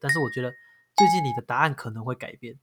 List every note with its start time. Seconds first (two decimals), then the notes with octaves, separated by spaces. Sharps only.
0.09 A#6
0.98 G#5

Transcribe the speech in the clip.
但是我觉得最近你的答案可能会改变。